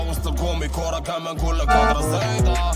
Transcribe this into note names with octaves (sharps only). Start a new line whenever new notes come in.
A3 A#3 F#5 A5 D6 F6
D#3 C4
B2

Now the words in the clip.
وسط الكومي كورة كمان كل كادرة زايدة